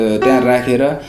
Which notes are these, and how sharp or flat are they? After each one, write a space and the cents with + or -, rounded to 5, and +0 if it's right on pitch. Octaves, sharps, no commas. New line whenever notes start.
F#4 +40